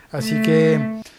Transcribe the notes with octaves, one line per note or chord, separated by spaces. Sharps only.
A3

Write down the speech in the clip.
Así que